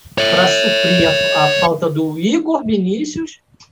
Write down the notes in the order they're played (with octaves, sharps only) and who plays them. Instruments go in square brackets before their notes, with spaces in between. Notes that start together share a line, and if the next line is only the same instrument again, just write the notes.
[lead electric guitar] C#5 E5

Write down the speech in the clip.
para suprir a, a falta do Igor Vinícius,